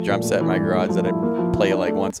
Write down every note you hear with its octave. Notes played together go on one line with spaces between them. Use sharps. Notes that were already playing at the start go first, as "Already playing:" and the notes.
Already playing: F3 A3
A#2
A3
E3
G2
A3
F3
E4
A#3
F3
E4
D4
A3